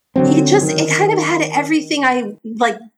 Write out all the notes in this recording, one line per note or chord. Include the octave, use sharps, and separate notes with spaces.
D3 F#3 C4
D#3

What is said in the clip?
It just, it kind of had everything I like